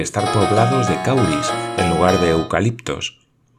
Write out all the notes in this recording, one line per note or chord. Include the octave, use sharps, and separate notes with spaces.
F#4
A#2 E4 G#4
D#4 F#4
F#3 D#4
D#4
F#2 C#4
E3 D#4
E4
D#4
D#4
A#2 C#4 E4
F#3 C#4 E4
F#2 B4 D#5